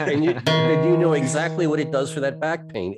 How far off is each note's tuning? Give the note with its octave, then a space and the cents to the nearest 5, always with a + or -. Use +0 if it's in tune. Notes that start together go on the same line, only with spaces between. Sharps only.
D#3 +40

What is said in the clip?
and you, did you know exactly what it does for that back pain?